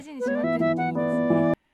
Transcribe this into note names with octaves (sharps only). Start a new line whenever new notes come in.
B4
B3 C#5
D5
E3 E5
E3 E5
E4 F#5
B3 D5
B3
E3